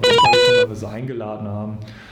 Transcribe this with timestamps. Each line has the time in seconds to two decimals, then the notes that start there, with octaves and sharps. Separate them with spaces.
0.04 B4
0.11 A#4
0.18 B5
0.26 G#5
0.33 B4